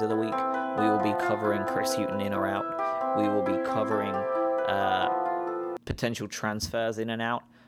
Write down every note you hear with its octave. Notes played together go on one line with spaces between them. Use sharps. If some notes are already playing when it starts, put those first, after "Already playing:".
Already playing: B3 A4
E4
C4
B4
B3
F3
F4
E4
C4
B4
B4
E4
E5
G4
C4
C5
E4
C4
A4
G4
E4
B4
B3
F3
F4
A4